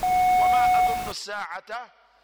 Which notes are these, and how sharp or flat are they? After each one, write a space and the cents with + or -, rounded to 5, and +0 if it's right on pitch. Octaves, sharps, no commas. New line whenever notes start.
F#5 -15